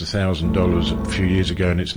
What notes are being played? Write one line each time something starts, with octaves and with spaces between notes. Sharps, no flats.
G1 C2 A3